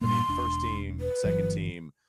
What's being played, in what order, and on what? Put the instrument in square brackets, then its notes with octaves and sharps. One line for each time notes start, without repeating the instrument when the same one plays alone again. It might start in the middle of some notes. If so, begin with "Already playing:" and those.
[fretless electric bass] G2 A#2 A#3 [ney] C6
[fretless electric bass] E1 D4
[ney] B4
[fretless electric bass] G1 E3 F#3